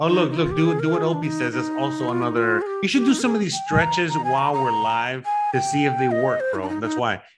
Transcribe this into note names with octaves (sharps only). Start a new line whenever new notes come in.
D#4
D#4
F4
G4
G#4
A#4
G#4
F4
D4
D#4
D#4
F4
D#4
F4
G#4
G4
G4
D#4
A#4
G#4
G5
G#5
A#5
A#5
G#5
A#5
A#5
G#5
G5
D#5
C5
D#4
D4
D#4
D#4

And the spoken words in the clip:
Oh, look, look, do do what Opie says. That's also another. You should do some of these stretches while we're live to see if they work, bro. That's why.